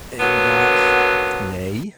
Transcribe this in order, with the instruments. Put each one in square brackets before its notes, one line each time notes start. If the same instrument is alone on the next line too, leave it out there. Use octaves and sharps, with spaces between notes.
[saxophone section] D3 F#3 A#3 B3